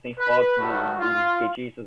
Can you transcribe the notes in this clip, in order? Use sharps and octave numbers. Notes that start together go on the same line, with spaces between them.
B4
G2 D#3 F#3 A3 F#4
F4